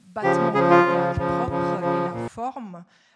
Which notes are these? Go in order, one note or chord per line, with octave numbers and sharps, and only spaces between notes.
C#3 F3 G4
C#3 F3 G#4
F4
C#3 F3
C#3 F3
C#3 F3
C#3 F3
A#2